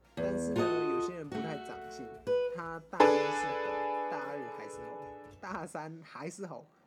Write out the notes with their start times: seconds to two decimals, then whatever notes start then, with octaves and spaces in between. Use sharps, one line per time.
0.17 E2
0.56 F4 F#4 A4 D5 D#5
1.32 A3 F#4
2.27 B4
3.00 D4 G#4 A4 B4